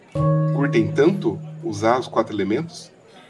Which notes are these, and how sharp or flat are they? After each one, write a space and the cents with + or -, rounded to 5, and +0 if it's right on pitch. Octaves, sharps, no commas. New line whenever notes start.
D#3 +0 C#5 +0